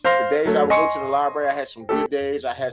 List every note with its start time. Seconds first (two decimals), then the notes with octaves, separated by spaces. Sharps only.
0.04 C5 F5 C6 F6 A#6
0.45 F#3 A3
0.70 D#5 G#5 C6 C#6 C#7
1.89 A3 G4 A4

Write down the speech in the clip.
the days i would go to the library i had some good days i had